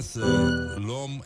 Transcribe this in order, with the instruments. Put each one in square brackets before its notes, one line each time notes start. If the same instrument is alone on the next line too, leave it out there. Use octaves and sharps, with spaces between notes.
[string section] E2 B2 G3 B3 F#6